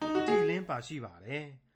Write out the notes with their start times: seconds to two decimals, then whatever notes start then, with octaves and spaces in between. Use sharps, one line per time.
0.02 D#4
0.15 F#4
0.28 G#4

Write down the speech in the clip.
အတိအလင်းပါရှိပါတယ်